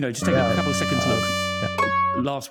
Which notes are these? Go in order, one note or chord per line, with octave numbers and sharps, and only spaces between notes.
F#2 D5
C#5 C#6